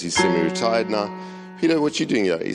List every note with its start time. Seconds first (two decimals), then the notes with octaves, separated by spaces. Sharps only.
0.16 F#3 A5 A#5 G#6 C7 G7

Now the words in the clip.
He's semi retired now. Peter, what you doing here? He